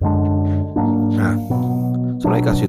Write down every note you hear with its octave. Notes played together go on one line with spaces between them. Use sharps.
F#2 D3 G#3 D4
G#2 F#3 A#3 D4
B2 F#3 B3
B2 F#3 D4